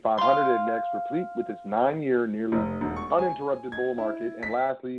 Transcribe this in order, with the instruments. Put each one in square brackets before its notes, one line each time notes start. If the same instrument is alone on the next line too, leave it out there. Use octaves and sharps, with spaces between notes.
[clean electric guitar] F5 C6
[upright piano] F1
E1
C#6
G#5
G#6
E4
B6